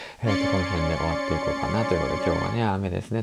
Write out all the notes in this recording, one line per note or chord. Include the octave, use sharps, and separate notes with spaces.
C#4 D5 C6 A6 C#7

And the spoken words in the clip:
えー、っと、この辺で終わっていこうかなということで、今日はね、雨ですね。